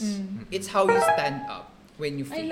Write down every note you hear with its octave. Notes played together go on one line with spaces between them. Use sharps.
A#4
G5
E5
G#5